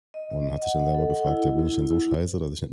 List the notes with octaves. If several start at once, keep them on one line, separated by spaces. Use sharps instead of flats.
D#5
D#5
D#5
F#5
F#5
A4
F#5
E4
E4
E4
E4
E4